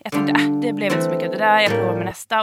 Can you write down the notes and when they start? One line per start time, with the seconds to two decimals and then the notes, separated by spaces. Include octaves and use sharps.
0.12 D3 G3 D4 F4
0.89 E3 A3 C4 E4
1.66 A2 G3 A#3